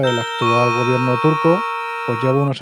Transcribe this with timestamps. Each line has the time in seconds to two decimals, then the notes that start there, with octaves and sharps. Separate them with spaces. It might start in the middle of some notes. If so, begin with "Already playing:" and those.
0.03 A#4 E6 G6 G7
0.42 C#6 D#7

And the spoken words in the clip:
el actual gobierno turco pues lleva unos